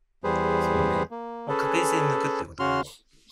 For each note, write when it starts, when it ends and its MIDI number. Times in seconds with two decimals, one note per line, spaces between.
0.24 1.03 40
0.24 1.03 55
0.24 1.03 68
0.24 1.03 71
0.24 1.03 72
1.11 1.48 58
1.49 2.41 61
1.49 2.41 68
1.49 2.41 69
1.49 2.41 71
2.59 2.81 49
2.59 2.81 61
2.59 2.81 66
2.59 2.81 84
2.59 2.81 89